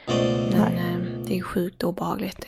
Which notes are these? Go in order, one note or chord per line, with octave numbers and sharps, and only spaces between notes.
C#2 B2 A3 C5 D5 D#5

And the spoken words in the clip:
Men eh, det är sjukt obehagligt.